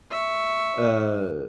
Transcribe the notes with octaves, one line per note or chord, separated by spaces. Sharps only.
E5 C#6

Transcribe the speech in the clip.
Ee,